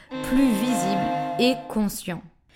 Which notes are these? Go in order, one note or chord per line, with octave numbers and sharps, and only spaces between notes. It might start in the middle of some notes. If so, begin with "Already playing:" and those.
D#3 C4 A5
F5